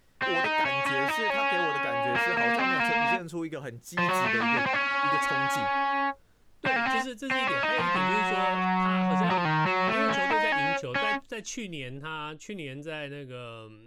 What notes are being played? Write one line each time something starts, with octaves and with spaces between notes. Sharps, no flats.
C4
D#4
C#4
C#4
D#4
C#4
A#3
A#3
C4
A#3
F3
F#3
A3
A#3
C#4
C4
C#4
C4
A#3
C4
C4
C#4
D#4
F3
F#3
F3
F#3
F3
D#3
F#3
A3
C#4
D#4
C#4
C#4